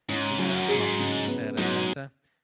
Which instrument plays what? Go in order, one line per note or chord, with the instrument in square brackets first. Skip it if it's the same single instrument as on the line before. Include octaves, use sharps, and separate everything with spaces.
[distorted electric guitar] G#2 [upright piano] C#4
[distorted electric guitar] F#2 [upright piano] F#3
[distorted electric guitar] G#2 [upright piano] G#4
[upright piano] C#3
B3
[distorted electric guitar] G#2 [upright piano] F#3